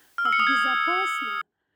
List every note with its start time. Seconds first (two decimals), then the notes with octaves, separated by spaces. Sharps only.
0.18 F6
0.25 E6
0.32 C#7
0.40 D#6
0.47 G#6